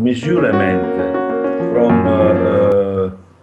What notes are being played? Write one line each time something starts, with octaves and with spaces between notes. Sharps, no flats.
A#3
C#4
F#4
A#3
A#3
C#4
F#4
A#3
C#4
F3
A#3
F#2
C#4
F3
A#3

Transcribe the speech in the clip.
measurement from uh,